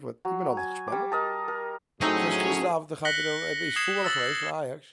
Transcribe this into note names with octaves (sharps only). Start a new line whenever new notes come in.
F#3
G#5
G3 D6
A#4 D#5 A5
A#4
A2 F#3 A3 C4 C#4 D#4 G#4
F#6 A#6 B6 C#7 F#7 G7
D#6 G#6 C7 E7
E6 A6 F#7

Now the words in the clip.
wat, ik ben altijd gespannen. Zoals gisteravond dan gaat er, is voetballen geweest van Ajax.